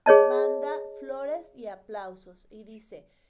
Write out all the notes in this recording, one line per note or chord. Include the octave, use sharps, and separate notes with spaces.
G#4 C#5 D#5 A5